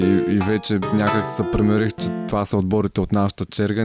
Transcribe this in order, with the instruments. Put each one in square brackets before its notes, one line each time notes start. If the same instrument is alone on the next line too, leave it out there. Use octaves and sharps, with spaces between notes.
[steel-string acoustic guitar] F4 A4
[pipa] A#3 [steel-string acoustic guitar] G#5
[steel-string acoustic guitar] C#3 G3 G#4 [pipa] D#4
[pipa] B3 E4 A4
[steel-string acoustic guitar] F4
F3 A3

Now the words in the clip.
и вече някак се премерих, че това са отборите от нашата черга.